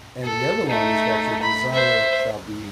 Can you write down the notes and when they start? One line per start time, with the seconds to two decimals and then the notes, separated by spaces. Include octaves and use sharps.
0.24 A4
0.69 A3 D#4
1.42 B5
1.72 C5 E5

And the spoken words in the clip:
And the other one is that your desire shall be